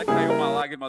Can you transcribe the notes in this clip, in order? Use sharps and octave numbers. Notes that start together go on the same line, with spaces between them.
C#3 G3 A#3 E4 G#4
A#4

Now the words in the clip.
até caiu uma lágrima